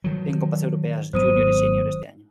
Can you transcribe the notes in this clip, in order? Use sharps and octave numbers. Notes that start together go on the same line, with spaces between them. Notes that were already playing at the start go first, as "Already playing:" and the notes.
D#3 F#3
G#1 F#3 B3 C5 D#6 D#7